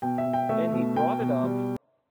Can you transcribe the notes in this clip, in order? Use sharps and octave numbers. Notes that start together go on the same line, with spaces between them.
B2 G5
E5
B2
G5
A3 E5
B2
B2 G5
B2
G3